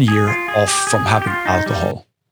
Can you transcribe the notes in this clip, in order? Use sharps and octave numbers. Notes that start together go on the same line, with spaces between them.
G#4
F4
G#4
G4
G#4
G4
G4
F4
D#4
G3